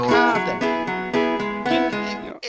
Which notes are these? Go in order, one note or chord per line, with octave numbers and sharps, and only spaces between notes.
B3 E4 G#4
F#3
B3 E4 G#4
F#3
B3 E4 G#4
G#3
B3 E4
G#3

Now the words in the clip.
Okada. You know, Yeah.